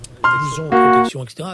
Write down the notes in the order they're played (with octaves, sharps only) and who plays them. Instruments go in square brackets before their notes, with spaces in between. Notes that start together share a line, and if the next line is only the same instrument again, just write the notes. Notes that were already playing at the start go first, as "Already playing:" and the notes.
[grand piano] C6 F6
[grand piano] A#3 [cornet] F#4